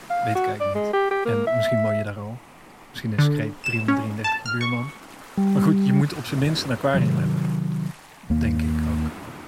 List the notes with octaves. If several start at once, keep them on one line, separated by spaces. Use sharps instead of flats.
F5
F#4
D5
G#3
G4
G4
A#3
E5
D3
E7
C#4
A5
F6
C#6
G3
C3 D#3 F#3
D#2 A#3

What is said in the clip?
Weet ik eigenlijk niet. En misschien woon je daar al. Misschien is Greet 333 je buurman. Maar goed, je moet op zijn minst een aquarium hebben. Denk ik ook.